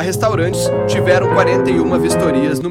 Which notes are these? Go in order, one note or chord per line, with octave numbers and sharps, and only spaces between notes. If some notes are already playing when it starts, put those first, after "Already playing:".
Already playing: G#2
A#1
A#1
F3 C5
C#5
G#2
C5
A#1 C#5
C5
A#1
A#4
F3 B4
C3
E2
E2
F3 D#5
C3